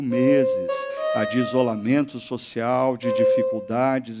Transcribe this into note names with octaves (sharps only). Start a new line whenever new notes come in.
C5
C#5
D#5
C5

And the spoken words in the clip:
meses ah, de isolamento social, de dificuldades,